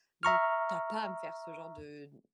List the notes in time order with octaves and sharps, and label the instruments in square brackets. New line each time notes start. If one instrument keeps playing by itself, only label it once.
[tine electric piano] E5 A#5 C#6 F6